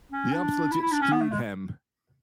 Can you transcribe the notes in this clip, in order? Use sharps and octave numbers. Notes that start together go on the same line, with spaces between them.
C#4
D4
E4
E4
D4
C#4
B3
A3
G#3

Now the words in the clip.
The umps legit screwed him